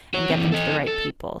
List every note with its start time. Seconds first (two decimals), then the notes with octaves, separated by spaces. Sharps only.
0.14 F#4 C#5
0.30 E3 C4
0.52 A4 D#5
0.87 A4